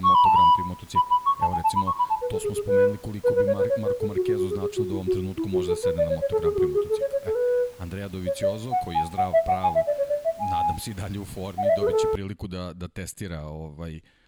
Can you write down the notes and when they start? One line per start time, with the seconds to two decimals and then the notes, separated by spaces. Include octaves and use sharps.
0.04 C#6
0.14 B5
0.25 A5
0.35 B5
0.95 B5
1.10 B5
1.26 C#6
1.41 A5
1.52 G#5
1.63 A5
1.75 B5
1.86 C#6
1.98 B5
2.09 A5
2.21 B4
2.32 A4
2.43 G#4
2.55 G#4
2.67 B4
3.23 B4
3.35 B4
3.46 C#5
3.58 B4
3.69 C#5
3.84 B4
4.00 A4
4.15 F#4
4.26 F#4
4.38 F#4
4.49 G#4
4.61 G#4
4.76 F#4
4.90 E4
5.06 F#4
5.37 E4
5.52 F#4
5.67 A4
5.82 B4
5.97 D5
6.09 C#5
6.20 C#5
6.31 A4
6.43 G#4
6.54 G#4
6.58 F#4
6.74 G#4
6.89 A4
7.00 C#5
7.12 C#5
7.26 A4
7.35 B4
8.26 C#5
8.42 D5
8.71 F#5
8.94 G#5
9.17 F#5
9.33 E5
9.48 F#5
9.63 G#5
9.74 E5
9.86 D5
9.97 C#5
10.09 D5
10.24 E5
10.39 G#5
11.57 F#5
11.63 D5
11.69 E5
11.80 G#4
11.86 B4
11.91 A4